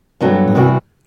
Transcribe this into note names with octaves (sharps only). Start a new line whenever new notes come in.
G2 F#3 B3 F#4 A4
C3 E3 G3 B3 F#4